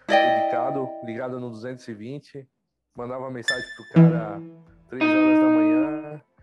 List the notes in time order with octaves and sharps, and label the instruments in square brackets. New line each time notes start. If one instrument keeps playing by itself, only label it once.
[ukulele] E4 D5 D#5 G5
[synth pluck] A6
E3
[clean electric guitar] D#4